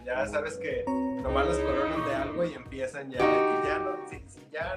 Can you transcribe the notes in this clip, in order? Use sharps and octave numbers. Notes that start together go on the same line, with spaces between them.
G#2
F#1 B4
C4 F#4 B4 C#5 A#5
C#2 D#4 E4 G#4 C#5
A#2 C#3 C#6 D6
D#4 F#4 G4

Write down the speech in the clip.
Ya sabes que nomás las coronan de algo y empiezan ya de que ya no, si, si ya